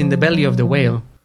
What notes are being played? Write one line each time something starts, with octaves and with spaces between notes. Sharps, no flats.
F3
F#3
F3